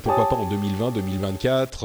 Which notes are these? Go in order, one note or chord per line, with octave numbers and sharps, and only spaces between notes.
G4 C#5 G#5 A5 D#6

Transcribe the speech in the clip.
pourquoi pas en 2020, 2024,